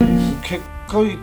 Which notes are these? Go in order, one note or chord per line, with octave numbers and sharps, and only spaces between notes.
E3 F3 A#3 C#4